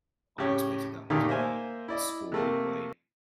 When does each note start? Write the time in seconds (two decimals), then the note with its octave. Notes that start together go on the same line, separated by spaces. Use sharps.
0.38 A2 C#3 G4 C#5
1.10 A#2 D#3 A3 A#3 D#4 G4
1.29 A#3 A#4 C5 E5 G#5
1.88 E4 D5 D#5
2.32 C3 A3 A#3